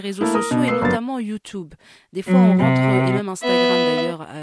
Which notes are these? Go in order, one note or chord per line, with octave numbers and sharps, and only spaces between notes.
A3 A#3 E4
A#4 D#6
B2
A#3 B3 E6 C7
G1 F#3 A#3 B3 A6
F#3
C3
B3 E5